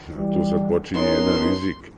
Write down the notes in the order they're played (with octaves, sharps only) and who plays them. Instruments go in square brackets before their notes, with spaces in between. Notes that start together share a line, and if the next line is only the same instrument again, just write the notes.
[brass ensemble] E3 G3
[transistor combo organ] B3 D#4 [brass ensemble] C#4 A#4 [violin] C6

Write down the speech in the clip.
tu sad počinje jedan rizik